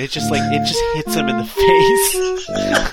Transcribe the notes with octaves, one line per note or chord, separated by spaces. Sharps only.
D2 A2 F5
A#4
A3 F4
G4 A#5
F#4
G1 E5